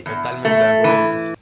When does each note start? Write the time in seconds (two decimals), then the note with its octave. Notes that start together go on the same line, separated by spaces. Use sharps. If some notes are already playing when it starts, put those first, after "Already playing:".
0.06 E2
0.45 A3
0.84 E3